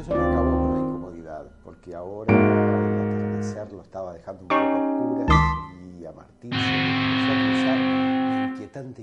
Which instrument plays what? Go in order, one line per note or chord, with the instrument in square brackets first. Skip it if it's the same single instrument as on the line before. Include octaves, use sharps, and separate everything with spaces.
[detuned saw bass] D2 [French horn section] D#3 C4 [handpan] F4 D5
[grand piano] G#2 A#3 F#4 D7
[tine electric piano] C#4 D#4 G4 [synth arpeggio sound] C#6
[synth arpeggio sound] C#2 D#3 D6 [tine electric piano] A5 C6 B6
[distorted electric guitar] C4 F#4